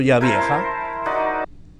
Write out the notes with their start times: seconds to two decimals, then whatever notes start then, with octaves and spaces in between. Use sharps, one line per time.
0.21 E4 A#4 C5 A5
1.06 D#4 F#4 D5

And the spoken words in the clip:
ya vieja?